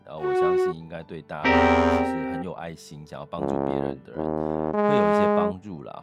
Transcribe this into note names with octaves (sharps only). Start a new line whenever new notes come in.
F#4
E2 C4 G4 A#4
C#2
D#2
G#3